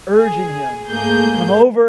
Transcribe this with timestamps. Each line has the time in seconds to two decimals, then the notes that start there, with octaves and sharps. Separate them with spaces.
0.14 G#4
0.89 G#2 A3 A#3 G#4 G6